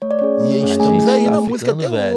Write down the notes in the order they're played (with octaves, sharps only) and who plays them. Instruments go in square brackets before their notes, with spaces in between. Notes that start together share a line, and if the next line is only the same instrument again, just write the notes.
[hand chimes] A3 C#5
D5
C#4 G#4 C#5
A3
C#4 G#4
A3 G#4 G#5
E4 G#4
A3